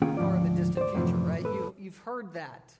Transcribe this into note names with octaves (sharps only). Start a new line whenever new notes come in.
D#3 A#3 C#4 F4 G#4 G5
D2 G#2 F3 F4 D5
C5 D5
F#2 A2 C3 E3 F3
A4 B4